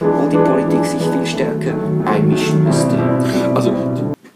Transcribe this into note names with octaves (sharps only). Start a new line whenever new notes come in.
E3 G#3 B3 D4
E3 G#3 B3 D4
E3 G#3 B3 D4
E3 G#3 B3 D4
D#3 F#3 A3
D#3 F#3 A3
D#3 F#3 A3
D#3 F#3 A3
B2 G3 C4 E4
B2 G3 C4 E4
B2 G3 C4 E4
B2 G3 C4 E4
D3